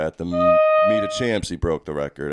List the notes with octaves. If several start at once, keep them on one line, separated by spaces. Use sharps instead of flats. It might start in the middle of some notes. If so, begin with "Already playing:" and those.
D#5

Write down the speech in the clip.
At the meet of champs, he broke the record.